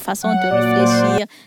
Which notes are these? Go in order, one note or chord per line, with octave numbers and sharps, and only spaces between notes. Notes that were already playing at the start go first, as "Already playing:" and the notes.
F#3 F#5
A#2 D5
A#2 C5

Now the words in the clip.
façon de réfléchir,